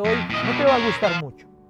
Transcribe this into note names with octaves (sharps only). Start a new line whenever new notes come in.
F2
A2 D#5
B2 G3
A#4 C#5
C5 F5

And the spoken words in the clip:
hoy no te va a gustar mucho.